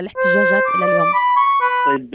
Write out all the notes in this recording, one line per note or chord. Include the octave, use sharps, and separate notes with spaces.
C5
D6
D5
D6
B5
C#6
B4